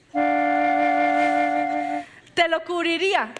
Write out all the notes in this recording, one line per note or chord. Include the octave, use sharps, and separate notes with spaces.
D4 F5 F#5